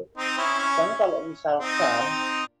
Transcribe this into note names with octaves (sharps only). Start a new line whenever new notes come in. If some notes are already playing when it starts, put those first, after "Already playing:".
C4 D#4
C#4 E4
C#4
C4 D#4
C4 D#4